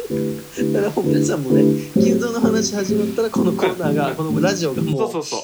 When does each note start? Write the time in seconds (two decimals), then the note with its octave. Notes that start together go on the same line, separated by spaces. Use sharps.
0.10 D3 A3 E4 G4 B4
0.57 D3 A3 E4 G4 B4
1.04 D3 A3 E4 G4 B4
1.50 D3 A3 E4 G4 B4
1.96 A2 F#3 C4 G4
2.42 A2 F#3 C4 G4
2.88 A2 F#3 C4 G4
3.35 A2 F#3 C4 G4
3.82 A2 E3 G3 D4
4.29 A2 E3 G3 D4
4.75 A2 E3 G3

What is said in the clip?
だからもう皆さんもね金蔵の話始まったらこのコーナーが、うんこのラジオがもそううそうそう。